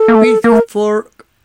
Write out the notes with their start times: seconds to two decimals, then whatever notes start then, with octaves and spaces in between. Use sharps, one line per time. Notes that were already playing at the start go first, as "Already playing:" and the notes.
Already playing: A4
0.08 A#3
0.15 A3
0.44 A#3 A#4
0.52 A3